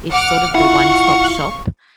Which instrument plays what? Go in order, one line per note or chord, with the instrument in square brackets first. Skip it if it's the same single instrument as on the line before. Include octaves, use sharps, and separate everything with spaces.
[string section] F#5 D6 F6
[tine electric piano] E4 F4 [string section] F5 C#6 [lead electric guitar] F#5